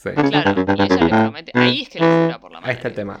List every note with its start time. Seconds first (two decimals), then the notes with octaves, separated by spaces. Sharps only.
0.17 D3
0.23 C#3
0.34 D3
0.45 G2
0.56 F#2
0.68 G2
0.79 G2
0.90 F#2
1.00 E2
1.11 A2
1.55 B2
2.00 E3